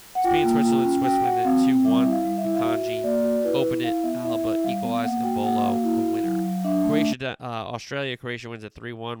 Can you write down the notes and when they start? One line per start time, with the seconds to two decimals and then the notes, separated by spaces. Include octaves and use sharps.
0.15 F#5
0.24 F4 G5
0.44 A#3
0.64 F4
0.84 C#4
1.04 F#4 G5
1.24 F#4 F#5
1.44 C4 F5
1.64 C4
1.85 G3 E5
2.05 E4
2.11 F5
2.25 G3
2.38 E5
2.45 E4
2.55 F5
2.64 F#4 E5
2.85 F#4
3.04 A#3 D5
3.24 F#4
3.44 E4 B4
3.65 E4
3.84 E4 F5
4.04 B3 E5
4.24 E4 E5
4.44 E4
4.64 G3 F5
4.84 B3
5.04 A#3 F#5
5.24 F#4 G5
5.44 A#3 F#5
5.64 F#4 F5
5.84 E4
6.05 E4
6.24 F#3
6.44 F#3
6.64 D4 E5
6.84 A3